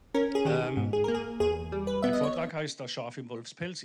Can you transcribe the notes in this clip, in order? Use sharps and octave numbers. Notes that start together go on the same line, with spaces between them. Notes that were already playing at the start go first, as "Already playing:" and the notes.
C#4 A#4
G#4
D#3 G4
G#2
G#4
A#3 A#4
G#4
E2 G#4
G3
B4
B3 E5
D#5
C#5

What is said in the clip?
Ähm, mein Vortrag heißt Das Schaf im Wolfspelz.